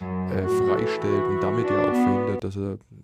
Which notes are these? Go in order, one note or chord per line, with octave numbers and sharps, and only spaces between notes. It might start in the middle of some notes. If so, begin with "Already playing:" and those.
Already playing: F#2
A2 F#4
E3 A4
F#4
D4
B3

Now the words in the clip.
äh, freistellt und damit ja auch verhindert, dass er